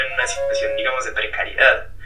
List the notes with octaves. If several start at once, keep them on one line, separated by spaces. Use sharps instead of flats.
F5
B5
F5
C#5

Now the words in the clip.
en una situación, digamos, de precariedad,